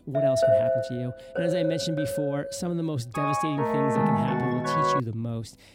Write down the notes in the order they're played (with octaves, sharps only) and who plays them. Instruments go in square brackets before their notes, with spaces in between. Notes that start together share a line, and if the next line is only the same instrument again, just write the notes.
[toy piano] E5
C5 E5
C5 C#5
C#5
[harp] D#5 D#6 [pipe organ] G#5 C#6
[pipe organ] A3 [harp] A#4
[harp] B2 D#3 G#3
[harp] B2 F#4 [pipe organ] C#6 A6
[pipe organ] B4 C#5 C#6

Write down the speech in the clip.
What else can happen to you? And as I mentioned before, some of the most devastating things that can happen will teach you the most.